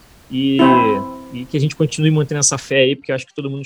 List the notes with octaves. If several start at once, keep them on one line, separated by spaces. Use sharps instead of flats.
C4 E4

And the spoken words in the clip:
E, e que a gente continue mantendo essa fé aí, porque acho que todo mundo